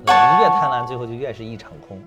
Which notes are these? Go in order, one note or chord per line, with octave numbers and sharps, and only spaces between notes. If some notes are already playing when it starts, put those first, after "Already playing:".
C#5 F#5 A5 C#6